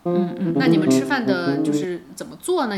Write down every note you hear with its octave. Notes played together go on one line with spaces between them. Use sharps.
F3
E3
C#3
E3
D#3
C3
C3
C#3
D#3
D3